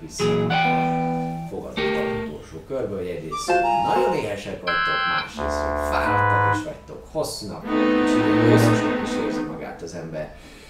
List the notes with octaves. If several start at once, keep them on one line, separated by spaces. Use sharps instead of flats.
A#2 E3 F#3 G#4
E3 D5 F#5 G5
B3
A3 G4 A#4
D6
F4 F#4 C5 A5
G#5 A#5
F#4 C5
G5 C6 E6 F#6 G#6
D2
G#2 B4
A3 B3 C4 D#4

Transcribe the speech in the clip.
vissza a, a fogadóba az utolsó körbe, hogy egyrészt nagyon éhesek vagytok, másrészt fáradtak is vagytok, hosszú nap volt, kicsit ilyen hosszosnak is érzi magát az ember.